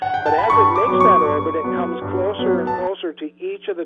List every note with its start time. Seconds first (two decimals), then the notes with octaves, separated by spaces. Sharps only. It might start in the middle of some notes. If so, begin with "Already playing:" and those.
0.02 F#5
0.14 G5
0.26 A5
0.38 B5
0.50 G2 C#6
0.76 D6
0.88 F#3 B3
1.00 C#6
1.26 G2
1.63 F#3 B3
2.01 G2
2.39 F#3 B3
2.67 A5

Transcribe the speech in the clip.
But as it makes that orbit, it comes closer and closer to each of the